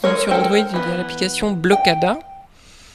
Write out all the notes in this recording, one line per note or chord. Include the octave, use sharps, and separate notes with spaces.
G#3 A4 A#4 C#5
A4 A#4 C5 G5
E3 B3
G5